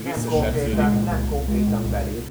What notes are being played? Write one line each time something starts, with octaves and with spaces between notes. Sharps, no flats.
A#2
C2
C2
G#3
A#2
C2
C2
G#3
A#2
C2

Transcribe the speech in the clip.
Nem visszasebződik. konkrétan, nem konkrétan beléd